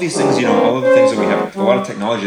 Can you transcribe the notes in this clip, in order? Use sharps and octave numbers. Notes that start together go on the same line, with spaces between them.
E3 F#3 G#3 D4 G4
D#3 A#3 B3 C#4 B4 C5
C#4 C5
E3 F#3 G#3 A#3 C4 F#4
G3